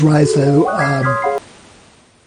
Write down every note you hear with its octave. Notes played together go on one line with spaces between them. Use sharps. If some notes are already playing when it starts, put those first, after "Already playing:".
F#4 G#4 A4
F5
F#5 G5 C#6 D#6 F#6
D6 G#6 B6 C7
C#5 C6 D#6 F6 G#6 B6
G#4 C#5 F5 F#5 B5 C7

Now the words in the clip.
rise to um,